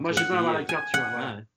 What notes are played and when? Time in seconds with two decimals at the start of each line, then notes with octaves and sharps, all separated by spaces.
0.17 F#5
0.69 G#5
0.94 F#5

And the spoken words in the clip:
Moi j'ai besoin d'avoir euh, la carte, tu vois. Ah ouais.